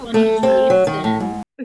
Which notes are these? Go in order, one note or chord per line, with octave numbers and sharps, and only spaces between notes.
A3
C4
F#3
D#3
A2
G#2